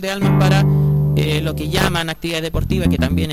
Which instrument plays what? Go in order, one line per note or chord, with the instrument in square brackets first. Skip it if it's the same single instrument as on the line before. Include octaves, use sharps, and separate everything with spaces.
[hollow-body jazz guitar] D2 D3 G3
[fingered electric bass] F1
D2
F2
E2
F2